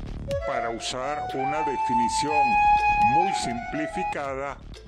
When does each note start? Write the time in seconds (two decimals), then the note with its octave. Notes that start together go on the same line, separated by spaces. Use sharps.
0.28 C#5
0.40 E5
0.52 F5
1.01 F#5
1.37 G5
1.55 A5
2.10 A5
2.28 G#5
3.19 G5
3.31 F#5
3.42 F5
3.55 F#5
3.73 E5
3.92 G#5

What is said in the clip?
para usar una definición muy simplificada,